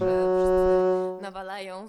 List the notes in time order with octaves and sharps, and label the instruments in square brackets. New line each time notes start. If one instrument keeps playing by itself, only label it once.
[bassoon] F#3